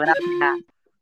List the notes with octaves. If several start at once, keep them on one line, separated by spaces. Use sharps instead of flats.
F4
C#5
F4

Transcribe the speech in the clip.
Gracias.